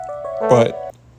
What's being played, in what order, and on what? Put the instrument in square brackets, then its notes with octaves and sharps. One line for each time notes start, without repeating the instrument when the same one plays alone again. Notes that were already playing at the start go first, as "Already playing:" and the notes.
Already playing: [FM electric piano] E5 F#5
D5
C#5
[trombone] A3 [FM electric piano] B4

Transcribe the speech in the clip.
but